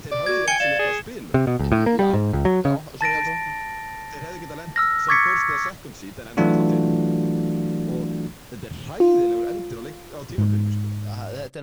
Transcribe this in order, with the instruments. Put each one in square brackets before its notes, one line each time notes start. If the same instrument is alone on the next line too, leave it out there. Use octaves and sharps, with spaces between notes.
[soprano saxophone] D5
[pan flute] F#4 [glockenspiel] G#6
[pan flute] G5 [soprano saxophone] G#5 [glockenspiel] G#6 C#7 G7
[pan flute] D5 [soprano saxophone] F5 [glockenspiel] E7
[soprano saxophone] G#4
[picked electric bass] C3
B2
C#2
A2
A#3
G3
G#2
C#2
F#3
C#3
[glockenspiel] A5 A6 A#6 D7
E6 F6 A#6
C#6 D6 G#6 A6 B6 C#7
[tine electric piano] E3 F#3 A3 D4 F4 F#4
[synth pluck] F4
G#2